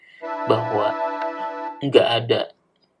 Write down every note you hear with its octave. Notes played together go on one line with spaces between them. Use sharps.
D4 E4 B4 E5 A5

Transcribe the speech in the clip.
bahwa nggak ada